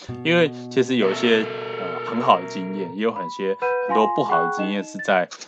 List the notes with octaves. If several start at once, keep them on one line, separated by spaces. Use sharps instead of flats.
B2
A4 A#4 E5
B5
B4 F#5 B5 G6 D#7
F4 F5 G#5 C6 A#6
G#4 F#5 G5 B5 C#6 F#6
D#4 D#5 E7
A6